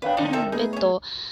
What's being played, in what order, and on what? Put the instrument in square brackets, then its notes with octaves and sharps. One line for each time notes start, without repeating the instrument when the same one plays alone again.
[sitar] B3 D4 [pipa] B4 [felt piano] C#5 F5 G5
[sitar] D3 F3 D#4 [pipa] D4
[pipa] C4 A4 E5 [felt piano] A#4
[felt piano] A3 B3 B4 [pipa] D#4 [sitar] G#4
[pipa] C#4 C#5